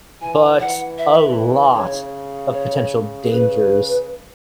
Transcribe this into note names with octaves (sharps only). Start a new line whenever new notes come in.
E3 G#5
E3 F#5
E5
C#3 C#5
C#5
G#4
C#3 B4